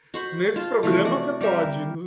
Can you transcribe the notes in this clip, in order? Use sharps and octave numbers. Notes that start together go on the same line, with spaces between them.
F#4 C5 B5
F4 A5
C3 E3 F3 A3
F#4 D5
G3 G4 A#4 E5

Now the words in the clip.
Nesse programa você pode.